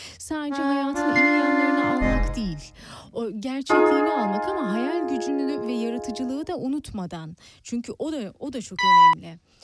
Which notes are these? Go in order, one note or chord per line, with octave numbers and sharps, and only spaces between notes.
C#4
D4 F4
C7
F1 G#2 G#3 D#5
D#4 F4 G#4 D#6
B5